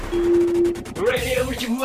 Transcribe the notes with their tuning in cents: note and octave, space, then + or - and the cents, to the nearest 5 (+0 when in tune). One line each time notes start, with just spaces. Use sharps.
F4 -20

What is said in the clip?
Radio